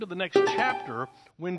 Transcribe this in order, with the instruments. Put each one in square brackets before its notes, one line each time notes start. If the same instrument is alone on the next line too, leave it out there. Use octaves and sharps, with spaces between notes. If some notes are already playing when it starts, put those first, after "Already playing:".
[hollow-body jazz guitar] G4
A5
G#5
G5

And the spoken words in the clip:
to the next chapter, when